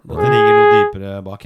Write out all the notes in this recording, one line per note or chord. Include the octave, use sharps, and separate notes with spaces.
G#4